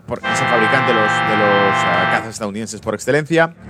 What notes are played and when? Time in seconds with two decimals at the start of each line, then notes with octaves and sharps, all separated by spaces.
0.23 A#2 E3 G4 C5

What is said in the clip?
es el fabricante de los, de los ah, cazas estadounidenses por excelencia,